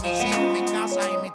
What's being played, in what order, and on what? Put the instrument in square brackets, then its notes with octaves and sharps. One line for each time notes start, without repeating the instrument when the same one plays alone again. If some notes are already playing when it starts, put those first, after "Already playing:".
[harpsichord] F3 G#5
[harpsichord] G#3 B3 [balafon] F#5
[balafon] C#4 F4
[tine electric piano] C#5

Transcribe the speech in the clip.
mis hijos, mi casa y mis